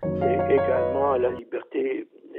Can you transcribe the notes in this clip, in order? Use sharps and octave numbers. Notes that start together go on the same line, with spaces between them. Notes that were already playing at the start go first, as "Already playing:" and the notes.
F#1 F#2 D#3 C#5
C#5 F5
C#5 F5
C#5 F5
B4 D#5